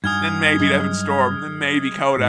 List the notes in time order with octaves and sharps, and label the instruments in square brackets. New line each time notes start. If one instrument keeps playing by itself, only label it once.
[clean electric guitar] G2 D#4 G#5 [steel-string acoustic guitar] F#4 [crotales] D#6 F6 G#6
[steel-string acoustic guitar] F#3 G#3